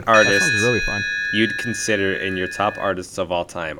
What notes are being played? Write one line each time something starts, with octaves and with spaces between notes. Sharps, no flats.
F#6 G#6 A6 D#7